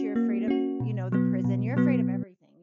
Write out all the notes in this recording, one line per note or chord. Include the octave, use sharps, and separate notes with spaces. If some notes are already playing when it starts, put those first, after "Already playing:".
Already playing: C#4 F#4
A#3
C#4 F#4
B2
F#3 B3
B2
F#3 B3